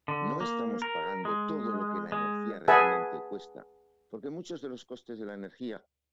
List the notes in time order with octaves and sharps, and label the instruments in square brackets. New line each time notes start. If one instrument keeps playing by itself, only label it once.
[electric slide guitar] D3
A#3
A#4
G#3
G#3
[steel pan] G#4 B4 E5 F#5 G#5 A5